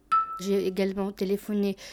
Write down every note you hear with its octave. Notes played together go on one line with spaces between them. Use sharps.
E6